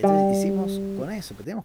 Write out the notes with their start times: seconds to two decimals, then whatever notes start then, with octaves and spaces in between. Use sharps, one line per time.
0.03 G3